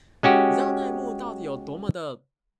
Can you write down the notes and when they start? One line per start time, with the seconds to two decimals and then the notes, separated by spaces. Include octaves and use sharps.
0.23 G#3 C#4 F#4 G4